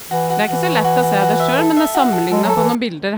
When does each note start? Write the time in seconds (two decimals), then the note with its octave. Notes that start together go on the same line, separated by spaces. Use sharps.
0.11 E3 F#4
0.30 F#4
0.47 E3 F#4
0.66 C#5
0.84 F#4
1.03 F#4
1.21 F#4
1.39 E5
1.58 A4
1.77 E5
1.95 F#4
2.13 A4
2.31 G#3 A4
2.44 F#3
2.49 A4
2.56 E3